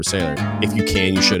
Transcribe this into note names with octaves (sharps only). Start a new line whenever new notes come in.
F#2
C4
D2 G#2 F4
A4
A4
G3 B3 D4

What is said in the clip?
a sailor, if you can, you should.